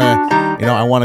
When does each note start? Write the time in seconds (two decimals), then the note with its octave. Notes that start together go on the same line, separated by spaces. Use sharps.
0.01 D4 F#4
0.31 D#3 G3 D#4 A#5
0.63 A#4 D5